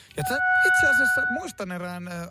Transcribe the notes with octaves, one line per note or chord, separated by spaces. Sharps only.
F#5